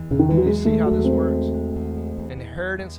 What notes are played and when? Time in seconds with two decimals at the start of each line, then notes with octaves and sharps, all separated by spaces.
0.11 C#3
0.19 D#3
0.29 E3
0.37 F#3
0.46 G#3
0.65 A3
0.85 F#3
1.04 C4